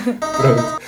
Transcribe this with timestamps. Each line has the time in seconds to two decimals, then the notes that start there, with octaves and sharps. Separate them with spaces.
0.22 D#4
0.34 D#4
0.39 E4
0.58 D#4